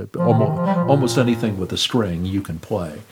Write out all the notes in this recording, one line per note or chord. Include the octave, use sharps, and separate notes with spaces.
F3
D#3
C3
D#3
F3
G3
F3
A#2